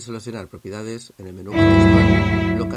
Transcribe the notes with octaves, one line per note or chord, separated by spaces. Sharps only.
D2 G2 A#2 F#3 E4